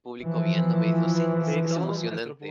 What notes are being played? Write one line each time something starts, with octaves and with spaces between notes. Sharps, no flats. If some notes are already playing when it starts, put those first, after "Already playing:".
E3 F3